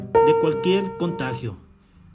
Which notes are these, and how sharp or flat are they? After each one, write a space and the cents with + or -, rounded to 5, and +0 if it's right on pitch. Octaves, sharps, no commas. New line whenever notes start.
A#4 -35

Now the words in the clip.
de cualquier contagio.